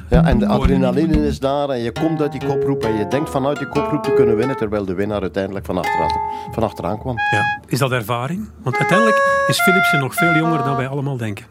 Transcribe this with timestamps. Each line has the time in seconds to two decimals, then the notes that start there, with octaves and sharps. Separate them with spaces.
0.14 E3
0.32 G#3
0.64 F#3
1.14 D2
1.96 D#3
2.41 C#3
2.83 F3
3.11 B3
3.56 F5
3.75 A3
4.04 G#4
4.42 A4
5.84 G#4 A5
7.18 G#5
8.72 G#4
8.92 C#5
9.59 F5
10.18 F5
10.43 A#3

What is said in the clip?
Ja, en de adrenaline is daar en je komt uit die koproep en je denkt vanuit die koproep te kunnen winnen, terwijl de winnaar uiteindelijk van achteraan, van achteraan kwam. Ja. Is dat ervaring? Want uiteindelijk is Philipsen nog veel jonger dan wij allemaal denken.